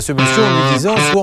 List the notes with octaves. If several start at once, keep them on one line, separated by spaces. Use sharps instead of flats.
C3
D3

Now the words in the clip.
ce monsieur en lui disant soit